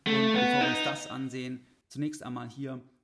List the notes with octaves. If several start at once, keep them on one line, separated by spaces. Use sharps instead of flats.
A3
B3
D#4